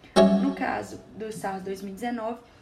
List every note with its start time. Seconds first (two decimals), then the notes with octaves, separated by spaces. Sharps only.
0.16 F#3 G3 C#4 E4 C#5 D#5